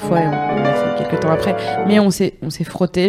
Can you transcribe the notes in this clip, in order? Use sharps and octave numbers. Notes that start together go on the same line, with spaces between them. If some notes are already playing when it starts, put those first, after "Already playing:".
Already playing: D3 G#3 G#5
G#5
F#5
B2 G#3 D5
F5
D5
B4
A2 F#3 A3 B4
C#5
D5
F5
F5
F#5
A2 F#3 A3 A4